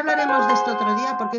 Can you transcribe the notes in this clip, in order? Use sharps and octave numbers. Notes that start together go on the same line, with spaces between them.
F#5
G#5
C5
G#4
C6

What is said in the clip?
hablaremos de esto otro día porque